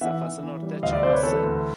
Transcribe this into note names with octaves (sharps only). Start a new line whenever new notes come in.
E3 E5 F#5
E3
E3
G3
D2 D#5 F5
D5 E5
C3 C5 D5
B4 C#5
E3 A4 B4
D2